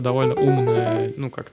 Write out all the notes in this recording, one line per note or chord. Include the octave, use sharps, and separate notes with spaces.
G4
A4
G4
F#4
G4
A4
F#4
E4
G4